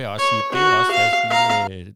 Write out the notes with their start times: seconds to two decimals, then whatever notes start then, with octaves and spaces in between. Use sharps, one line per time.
0.18 C#5
0.52 F#4
0.91 F5
1.30 F5 A#5